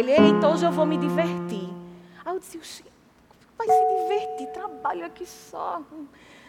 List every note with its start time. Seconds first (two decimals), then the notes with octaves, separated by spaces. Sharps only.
0.18 F3 G#3
3.67 A4 F#5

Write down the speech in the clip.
ele, eita, hoje eu vou me divertir. Aí eu dizia, vai se divertir, trabalho aqui só. Como